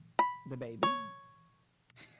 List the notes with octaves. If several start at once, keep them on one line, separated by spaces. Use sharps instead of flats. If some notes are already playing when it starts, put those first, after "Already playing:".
B5
C#5